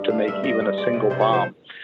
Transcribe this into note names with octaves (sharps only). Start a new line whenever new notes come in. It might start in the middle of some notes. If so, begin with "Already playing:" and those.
Already playing: G2
A3 F5
G2 E5
G2 D#5
G2
G#3 D5
C3
C3 C5
C#5
F3
C5